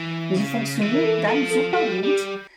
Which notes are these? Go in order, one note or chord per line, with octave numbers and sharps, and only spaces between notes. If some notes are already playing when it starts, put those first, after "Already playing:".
Already playing: E3
C#3
E3
A#4
A4
F3 A4
A4
G3 A4
G3 G4